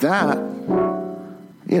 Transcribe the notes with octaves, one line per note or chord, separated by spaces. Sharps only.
G#3 A#3 C4 F4
F#3 G3 D4 E4 F#4